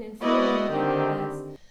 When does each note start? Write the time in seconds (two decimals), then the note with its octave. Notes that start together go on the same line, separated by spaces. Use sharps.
0.22 G#3 B3 E4 F#4 D5 D#5
0.72 D3 D#3 C4 G4